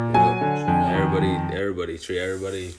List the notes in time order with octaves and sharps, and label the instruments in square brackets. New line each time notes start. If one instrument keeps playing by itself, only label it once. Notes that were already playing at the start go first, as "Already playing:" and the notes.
Already playing: [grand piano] A#2
F#3 G#5
D3
F2
D#3
F2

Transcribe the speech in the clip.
yep. Straight up. Everybody, everybody treat everybody.